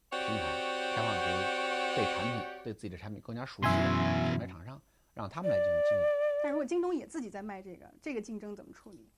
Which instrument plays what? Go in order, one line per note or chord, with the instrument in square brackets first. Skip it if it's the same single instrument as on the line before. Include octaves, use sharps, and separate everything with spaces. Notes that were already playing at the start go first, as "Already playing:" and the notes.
[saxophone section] C4 F#4 G4 C#5 D5 F#5
[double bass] F#2 [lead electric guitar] B2 E3 [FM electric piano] E5 G#5 C6
[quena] D5